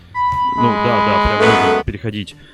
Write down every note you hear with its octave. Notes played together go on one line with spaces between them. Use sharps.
B5
G#3
F#2 A3 B3 A4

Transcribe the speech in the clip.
Ну да, да, прям можно переходить